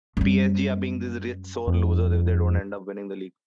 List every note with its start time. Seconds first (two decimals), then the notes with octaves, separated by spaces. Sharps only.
0.17 F#2 G3
1.67 F2